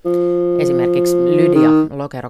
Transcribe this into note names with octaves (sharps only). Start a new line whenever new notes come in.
F3
D#3